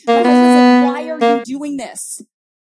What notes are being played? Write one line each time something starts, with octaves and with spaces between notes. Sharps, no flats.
A#3
B3
A#3